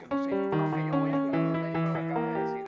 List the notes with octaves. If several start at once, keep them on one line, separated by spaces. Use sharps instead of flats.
C#4
G3
D#3
D#3
C#4
C#4
E3
E4
E3
E3
A#3
G4